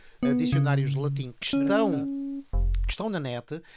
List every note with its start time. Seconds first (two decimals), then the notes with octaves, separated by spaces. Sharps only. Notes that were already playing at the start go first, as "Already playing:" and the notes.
0.23 B3
0.52 C#3
1.53 C#4
2.53 F1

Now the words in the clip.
uh, dicionários latim que estão, que estão na net uhum.